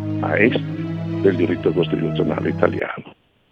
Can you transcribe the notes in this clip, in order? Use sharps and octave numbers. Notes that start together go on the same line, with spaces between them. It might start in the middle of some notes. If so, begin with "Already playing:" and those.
Already playing: G#2 D#3 D#4
C#4
G#2 E3 E4
D#5
D#2 D#3 E5
G2 E3 G#5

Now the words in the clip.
maestri del diritto costituzionale italiano.